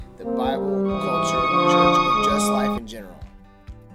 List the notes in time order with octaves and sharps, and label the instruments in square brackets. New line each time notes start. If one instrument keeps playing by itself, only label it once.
[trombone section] A#3 C4
G3
[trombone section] G#2 E3 [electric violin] C#6 D#6
[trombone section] D3 F3
G#3